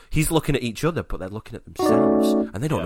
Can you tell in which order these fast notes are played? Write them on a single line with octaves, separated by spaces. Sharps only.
F#4 D#4 D5 A3 C#4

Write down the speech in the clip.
He's looking at each other, but they're looking at themselves, and they don't Yeah.